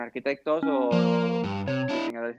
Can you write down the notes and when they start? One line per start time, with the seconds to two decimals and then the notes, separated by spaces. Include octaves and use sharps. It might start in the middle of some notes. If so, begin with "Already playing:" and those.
0.63 C#4
0.92 F3 A#3
1.44 G2
1.68 C3 C#5
1.89 D4 E4